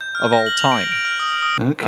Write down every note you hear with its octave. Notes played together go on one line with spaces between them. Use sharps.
G6
F6
A#6
F#7
F7
D7
D7
F6
D#6
D#6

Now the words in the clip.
of all time. Okay.